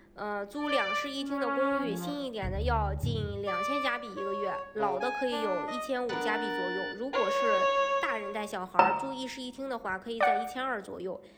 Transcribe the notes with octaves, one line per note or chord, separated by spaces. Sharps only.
D5
C#4
F3
F#1 B1
D2
E2 G#2 C#3 F3
D5
C#5
C#3
G#5
D4
D#5
B3 D4 A#4 F#6 A6
C#5
A#5
D5 F#5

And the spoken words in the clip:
呃，租两室一厅的公寓，新一点的要近两千加币一个月，老的可以有一千五加币左右。如果是大人带小孩儿租一室一厅的话，可以在一千二左右。